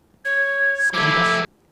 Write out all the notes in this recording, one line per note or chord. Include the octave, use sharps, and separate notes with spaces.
C#5 G#6
F3 A3 E4 D6